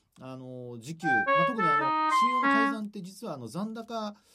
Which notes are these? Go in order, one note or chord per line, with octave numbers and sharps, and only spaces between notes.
G5
C#5
A4
D#4
C6
C6
C#4